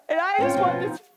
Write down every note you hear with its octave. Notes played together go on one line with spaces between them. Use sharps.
G5
C4 C#4 F4
B2 F3 F4
D#4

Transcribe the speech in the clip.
And I just want this